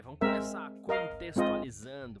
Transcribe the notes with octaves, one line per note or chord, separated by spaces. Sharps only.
G#3 C4 A#4 E5
A#4 D#5 F5
G#3 C4 F4 D#5